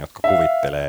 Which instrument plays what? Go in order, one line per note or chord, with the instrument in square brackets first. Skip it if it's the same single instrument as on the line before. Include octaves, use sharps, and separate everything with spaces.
[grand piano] E5 F5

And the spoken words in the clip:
jotka kuvittelee,